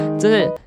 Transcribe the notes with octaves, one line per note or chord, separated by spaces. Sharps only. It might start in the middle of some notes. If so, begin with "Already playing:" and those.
Already playing: D#3 G#3 D#4
B4 D#5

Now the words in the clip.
真的。